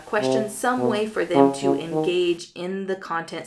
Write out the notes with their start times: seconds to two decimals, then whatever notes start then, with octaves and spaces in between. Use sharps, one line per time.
0.21 C3
0.78 B2
1.34 C#3
1.62 C#3
1.92 D#3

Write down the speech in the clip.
question, some way for them to engage in the content.